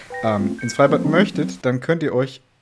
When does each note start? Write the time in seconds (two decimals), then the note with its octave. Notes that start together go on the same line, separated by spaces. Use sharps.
0.10 B4 G5 A#6
0.39 A3 C4 C#4 F4
0.59 G6 C#7
0.86 F3 A#3 C4 C#4 A4 C5
1.04 E3 F#3 G#3 C4 D4 D#4
1.34 F#3 C4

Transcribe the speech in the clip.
ähm, ins Freibad möchtet, dann könnt ihr euch